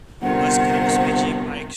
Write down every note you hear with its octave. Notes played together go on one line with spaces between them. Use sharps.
G1 C3 D#3 F3 F4 C5 F#5